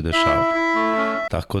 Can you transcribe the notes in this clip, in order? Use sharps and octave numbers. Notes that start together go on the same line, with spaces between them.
E4 E5
E4
E4
A3
C#4